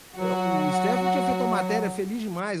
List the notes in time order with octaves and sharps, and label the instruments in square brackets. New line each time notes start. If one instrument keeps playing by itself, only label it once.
[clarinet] F#3 [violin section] F#4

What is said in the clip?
O Stefano tinha feito uma matéria feliz demais.